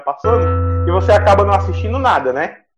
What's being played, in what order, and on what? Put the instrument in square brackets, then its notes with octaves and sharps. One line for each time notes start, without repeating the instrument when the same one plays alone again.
[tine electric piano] F2 B4 E6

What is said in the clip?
passando e você acaba não assistindo nada, né?